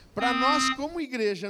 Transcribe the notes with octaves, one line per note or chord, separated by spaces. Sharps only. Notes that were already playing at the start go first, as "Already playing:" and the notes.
C4 D#6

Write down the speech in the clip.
para nós, como igreja,